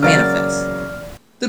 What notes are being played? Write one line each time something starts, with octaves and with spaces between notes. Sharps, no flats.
E2 C#3 F#3 A#3 D5 F5 F6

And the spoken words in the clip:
manifest through